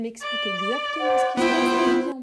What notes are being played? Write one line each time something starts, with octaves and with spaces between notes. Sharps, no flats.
D5
C5 F#5
B3 E4 F4 C5 G5